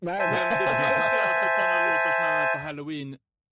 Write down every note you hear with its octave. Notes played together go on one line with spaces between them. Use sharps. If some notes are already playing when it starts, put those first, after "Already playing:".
C5 E5 G#5 A5